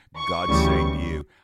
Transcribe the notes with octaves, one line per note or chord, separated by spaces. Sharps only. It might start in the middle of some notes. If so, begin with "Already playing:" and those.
C#6
D2 C#3 E3 G3